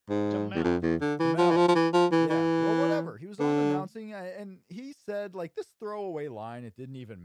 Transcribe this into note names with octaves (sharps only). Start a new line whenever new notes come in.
G#2
E2
F2
E2
D3
E3
F3
E3
F3
F3
E3
F3
E3
E3
D3